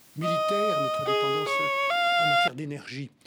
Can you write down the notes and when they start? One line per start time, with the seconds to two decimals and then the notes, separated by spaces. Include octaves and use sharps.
0.23 D#5
1.06 G#4
1.49 C#5
1.90 F5